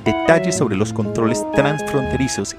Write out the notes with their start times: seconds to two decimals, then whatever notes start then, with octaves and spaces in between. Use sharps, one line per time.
0.06 E4 F#5
0.25 D#5
0.30 F#3 E5
0.55 A2
0.79 A2
1.05 G#3
1.29 D#4
1.54 G#3 G#5
1.79 G#3
2.04 D#2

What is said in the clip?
detalles sobre los controles transfronterizos